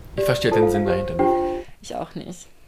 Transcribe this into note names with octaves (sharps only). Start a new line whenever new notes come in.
G4 D5
F4 A4 C5 A5
F5
F5
G4 C5
D4 F4 G4 C5 G5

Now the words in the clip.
Ich verstehe den Sinn dahinter nicht. Ich auch nicht.